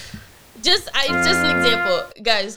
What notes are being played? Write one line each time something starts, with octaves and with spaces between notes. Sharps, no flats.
F2 F4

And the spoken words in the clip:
just I it's just an example, guys.